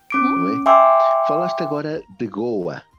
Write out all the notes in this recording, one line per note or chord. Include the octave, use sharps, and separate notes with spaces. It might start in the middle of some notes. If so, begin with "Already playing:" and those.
C#4 D6 D7
E5 G5 G#5 C6 D6 E6